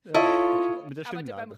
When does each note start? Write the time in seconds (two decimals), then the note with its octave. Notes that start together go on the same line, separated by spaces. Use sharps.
0.14 E4 F4 A4 C#5 D#5